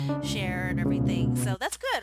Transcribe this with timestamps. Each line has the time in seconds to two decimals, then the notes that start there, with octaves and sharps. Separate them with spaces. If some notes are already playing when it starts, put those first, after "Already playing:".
Already playing: C#3
0.09 D4
0.23 C#2
0.39 C#2 B2
0.55 C#3
0.70 C#2
0.85 C#3
1.01 C#2
1.16 C#2